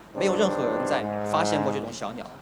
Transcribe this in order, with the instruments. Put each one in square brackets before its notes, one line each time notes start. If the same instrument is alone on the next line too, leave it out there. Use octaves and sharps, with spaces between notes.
[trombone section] B1 G2 D#3 D4 C5
G#2